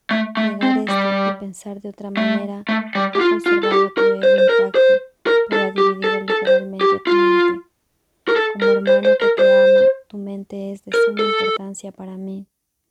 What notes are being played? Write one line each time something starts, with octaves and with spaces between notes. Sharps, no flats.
A3
A3
C4
G3
A3
A3
G3
G4
F4
F4
A4
G4
A#4
C5
C5
A#4
C5
A#4
A4
G4
A4
A4
C5
G4
F4
A#4
A4
A#4
C5
C5
A#4
C5
A#4
A4